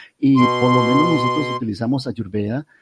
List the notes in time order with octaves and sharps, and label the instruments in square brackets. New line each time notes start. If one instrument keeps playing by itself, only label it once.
[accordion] B2 C6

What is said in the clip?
y por lo menos nosotros utilizamos ayurveda,